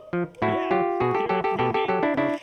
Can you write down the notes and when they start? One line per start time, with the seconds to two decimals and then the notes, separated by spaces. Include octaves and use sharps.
0.13 F3
0.42 A2 E4 F#4
0.71 F#3 F4 G4
1.00 B2 F#4 G#4
1.15 G4 A4
1.29 F#3 G4 A4
1.44 G4 A4
1.59 B2 G4 A4
1.74 G4 A4
1.88 F#3 G4 A4
2.03 D4 E4
2.17 C#3 D4 E4